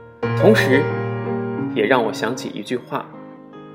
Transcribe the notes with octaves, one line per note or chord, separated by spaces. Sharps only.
A#2 A#4
C#5
G3 A#3 C#5
A#4
A#2
G3 A#3
C#3